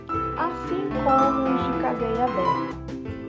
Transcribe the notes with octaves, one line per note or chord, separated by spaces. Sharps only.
E3 E6
B3
D3
A3 C4
E6
A2 D6
F3 B3
E3
B3
C3 C6
C6
B5
E3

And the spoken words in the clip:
assim como os de cadeia aberta.